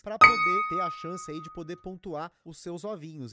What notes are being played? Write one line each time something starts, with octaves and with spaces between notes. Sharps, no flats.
D#6 C#7